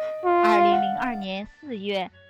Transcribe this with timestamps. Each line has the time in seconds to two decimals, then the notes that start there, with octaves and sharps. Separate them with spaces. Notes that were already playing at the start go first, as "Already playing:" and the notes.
Already playing: D#5
0.25 F4
0.60 F5
0.72 F#5